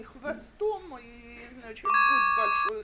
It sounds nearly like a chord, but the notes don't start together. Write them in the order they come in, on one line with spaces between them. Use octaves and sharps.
D6 C#6 G#6